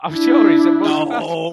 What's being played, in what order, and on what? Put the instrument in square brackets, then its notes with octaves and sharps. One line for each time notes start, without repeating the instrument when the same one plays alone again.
[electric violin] D4 E4